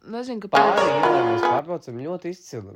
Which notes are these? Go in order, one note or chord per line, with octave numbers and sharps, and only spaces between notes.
G#3 C#4
A#4 C#5 D5
F#3 F4 B5
B3 G#4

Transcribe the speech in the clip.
nezinu, kāpēc. Pāri ielai mēs pārbraucam ļoti izcili.